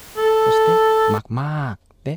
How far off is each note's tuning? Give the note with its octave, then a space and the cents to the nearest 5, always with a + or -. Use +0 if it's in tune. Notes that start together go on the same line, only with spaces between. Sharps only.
A4 +0